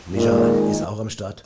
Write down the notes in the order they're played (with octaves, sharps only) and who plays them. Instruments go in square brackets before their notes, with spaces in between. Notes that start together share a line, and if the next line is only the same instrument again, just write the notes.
[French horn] A#2 [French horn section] D#3 G#3 D#4 G#4